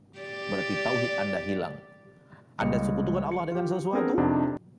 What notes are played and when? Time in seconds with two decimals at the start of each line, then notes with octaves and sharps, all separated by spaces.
0.19 G4 D5
2.60 C#2 G3 A#3 D#5 C#7
3.32 C#7
3.52 F4 G4
3.93 B3 C4 D4 G4 G#4 A#4
4.18 F2 C3 D4 D#4